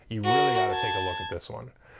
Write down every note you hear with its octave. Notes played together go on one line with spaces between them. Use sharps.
F#4 A#4
A5 G#6